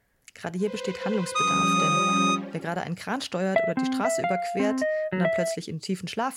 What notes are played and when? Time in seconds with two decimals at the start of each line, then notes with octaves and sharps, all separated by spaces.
0.56 B4 C5
1.35 F3 G3 C#4 D#6
3.56 E5
3.77 C4
4.05 E5
4.24 F5
4.60 C4
4.82 D#5
5.12 F#3
5.25 E5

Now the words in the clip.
Gerade hier besteht Handlungsbedarf, denn wer gerade einen Kran steuert oder die Straße überquert und dann plötzlich in tiefen Schlaf